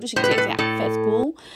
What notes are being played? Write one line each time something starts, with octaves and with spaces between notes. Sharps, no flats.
A2 C5
B4
A4
B4
A2 A4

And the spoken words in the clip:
Dus ik denk, ja, vet cool.